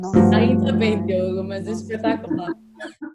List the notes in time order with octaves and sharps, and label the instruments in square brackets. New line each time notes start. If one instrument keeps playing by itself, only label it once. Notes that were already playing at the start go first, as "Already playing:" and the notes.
[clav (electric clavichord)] G2 F3 A#5 [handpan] A3 F#4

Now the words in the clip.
não sei Ainda bem, também. Diogo, mas Não sei espetacular.